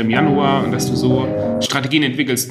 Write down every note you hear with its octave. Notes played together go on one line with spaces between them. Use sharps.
G3 F#5
G1
D#3
G3
F1
D#3
G#2 C#5
G#2
A#3